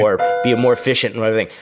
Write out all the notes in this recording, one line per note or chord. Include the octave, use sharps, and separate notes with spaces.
B4 F5